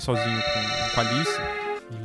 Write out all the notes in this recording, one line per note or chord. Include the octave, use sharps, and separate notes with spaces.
D5 F#5 E6 A#6 C7
G#4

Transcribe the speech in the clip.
sozinho com, com a Alice,